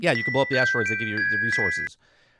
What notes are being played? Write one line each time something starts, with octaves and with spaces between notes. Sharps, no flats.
B6
G6
D7
G#6
B6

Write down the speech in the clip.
Yeah, you can blow up the asteroids. They give you the resources.